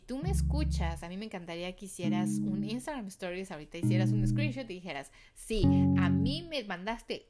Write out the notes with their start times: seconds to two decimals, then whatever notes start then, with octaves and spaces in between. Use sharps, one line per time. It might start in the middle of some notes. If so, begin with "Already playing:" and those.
0.23 C#2 C#3 E3
2.03 C#3 G#3 D#4
3.83 B2 G#3 D#4
5.62 F#2 C#3 F#3 C#4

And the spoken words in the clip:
tú me escuchas, a mí me encantaría que hicieras un Instagram Stories, ahorita hicieras un screenshot y dijeras, sí, a mí me mandaste